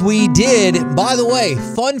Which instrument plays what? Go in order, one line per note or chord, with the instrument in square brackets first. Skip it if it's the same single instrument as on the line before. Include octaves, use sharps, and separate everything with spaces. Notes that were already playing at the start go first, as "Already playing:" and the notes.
Already playing: [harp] A2 E3 E5
B3
C3 F#4
C3
C3
C3
A3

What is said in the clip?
we did. By the way, fun